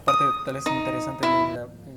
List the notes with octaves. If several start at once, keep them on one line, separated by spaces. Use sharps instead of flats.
D#6
D#4
E4